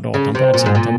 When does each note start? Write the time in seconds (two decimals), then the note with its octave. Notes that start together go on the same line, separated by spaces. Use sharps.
0.14 C#3
0.35 C3
0.54 A#2
0.66 G#2
0.75 A#2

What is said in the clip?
datan på något sätt. De